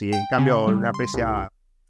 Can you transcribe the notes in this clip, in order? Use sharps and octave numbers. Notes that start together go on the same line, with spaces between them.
G5
C#3
G3
C6
C2